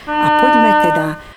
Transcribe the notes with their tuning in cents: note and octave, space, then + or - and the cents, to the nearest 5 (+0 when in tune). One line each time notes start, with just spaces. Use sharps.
D4 +45